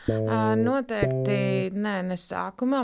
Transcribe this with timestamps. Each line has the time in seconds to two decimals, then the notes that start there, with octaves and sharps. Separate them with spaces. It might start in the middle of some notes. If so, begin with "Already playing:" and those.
0.08 A2
1.02 C3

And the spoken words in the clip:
Noteikti nē, ne sākumā.